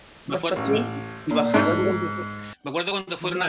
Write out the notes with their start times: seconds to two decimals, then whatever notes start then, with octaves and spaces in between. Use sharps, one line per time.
0.56 A1
1.31 A#2
1.54 G#2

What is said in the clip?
me acuerdo- estación y bajarse. me acuerdo cuando fueron a.